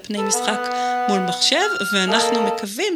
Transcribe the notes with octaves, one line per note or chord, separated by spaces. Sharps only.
A4 B4
B3 F#5
F6
A#3 A4 D#5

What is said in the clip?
פני משחק מול מחשב ואנחנו מקווים